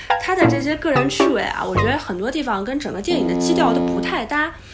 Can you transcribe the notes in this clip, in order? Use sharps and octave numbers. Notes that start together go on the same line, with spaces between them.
B4 F5 G5 A5 A#5 G#6
A#2 D3 C#4 E4
C#3 G4 D#6 A6 D#7 E7
C#4 E4 G4 D5 C#6
G1 G2 C6 D#6 A#6
F2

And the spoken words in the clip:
他的这些个人趣味啊，我觉得很多地方跟整个电影的基调都不太搭。